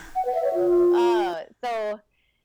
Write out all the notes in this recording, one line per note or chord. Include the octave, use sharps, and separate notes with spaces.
F#5
B4
E5
C#5
F4